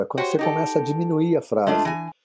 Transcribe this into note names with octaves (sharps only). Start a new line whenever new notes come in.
F#4 G4 C5 C#5
D#4 G4 A4
G#3 A3 D4 F4
E3 G#5